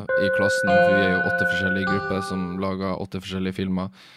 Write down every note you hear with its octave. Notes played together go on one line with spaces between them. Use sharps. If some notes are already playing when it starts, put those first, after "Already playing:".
C5 F#6
F3 C6
G4